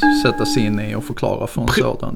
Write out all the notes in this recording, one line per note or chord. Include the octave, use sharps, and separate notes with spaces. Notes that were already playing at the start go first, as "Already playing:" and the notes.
D4